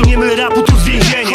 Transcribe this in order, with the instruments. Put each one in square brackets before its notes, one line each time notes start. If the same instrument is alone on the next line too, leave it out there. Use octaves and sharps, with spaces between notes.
[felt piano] A4
A4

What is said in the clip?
nie mylę rapu tu z więzieniem.